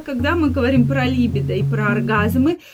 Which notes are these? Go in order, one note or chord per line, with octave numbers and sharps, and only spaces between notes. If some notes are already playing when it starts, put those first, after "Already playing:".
F2 C#4
F2
C#3
F2 C4
C#3
C#3
C#3 A#3
F#2 F3